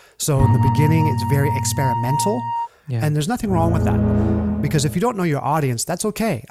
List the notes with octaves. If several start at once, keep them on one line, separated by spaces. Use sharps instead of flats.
G2 A#2 A#5
A1 E2 A2 G#3